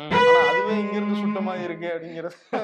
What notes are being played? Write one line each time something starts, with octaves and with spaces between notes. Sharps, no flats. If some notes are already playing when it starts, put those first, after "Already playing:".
B4
G#3